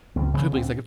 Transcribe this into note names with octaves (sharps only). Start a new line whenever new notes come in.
C#2 B3
C#3 B3
D2 C4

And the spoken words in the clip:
Ach, übrigens, da gibt